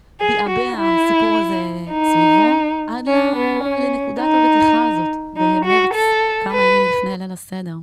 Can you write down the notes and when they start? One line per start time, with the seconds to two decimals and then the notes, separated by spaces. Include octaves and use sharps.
0.20 G#4
0.49 F#4
0.78 E4
1.92 D#4
3.07 C#4
3.36 B3
3.64 C#4
4.21 D#4
5.37 D#4
5.65 F#4
5.93 A4
6.51 B4